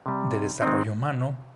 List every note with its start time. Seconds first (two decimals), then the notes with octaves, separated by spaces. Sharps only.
0.06 C3 G3
0.62 D#3 G#3 C4 D#4